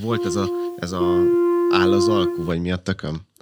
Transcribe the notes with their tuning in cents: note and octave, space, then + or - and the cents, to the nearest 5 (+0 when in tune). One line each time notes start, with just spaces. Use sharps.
F4 +5
F4 -10